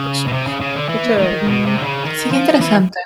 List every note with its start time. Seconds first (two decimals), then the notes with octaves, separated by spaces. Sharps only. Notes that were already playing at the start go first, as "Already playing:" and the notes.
Already playing: C#3
0.28 B2
0.33 C3
0.47 C#3
0.61 C#3
0.76 D3
0.89 E3
1.18 D#3
1.47 B2
1.66 C3
1.77 D3
1.84 C#3
2.04 D#3
2.32 F3
2.61 E3